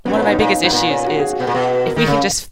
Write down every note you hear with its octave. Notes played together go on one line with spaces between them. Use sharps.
F#2 B3
G#2
C#4
A#2
D#4
B2
A#2 D#4
G#2
A#2 B3
C#4
F#4
G#4
F#4
B2
A#2 G#4
B2
F#4
A#4
D#3 A#4
C#3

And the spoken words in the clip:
one of my biggest issues is if we can just